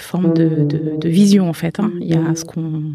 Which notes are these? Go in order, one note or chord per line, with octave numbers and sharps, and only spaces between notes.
E3
D3
D#3
F3
E3